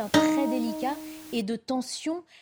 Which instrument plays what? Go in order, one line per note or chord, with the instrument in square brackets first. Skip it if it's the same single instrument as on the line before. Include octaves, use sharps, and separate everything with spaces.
[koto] D#4